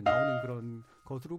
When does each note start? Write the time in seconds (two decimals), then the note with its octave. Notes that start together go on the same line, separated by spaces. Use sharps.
0.06 D#5 F5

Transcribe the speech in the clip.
나오는 그런 것으로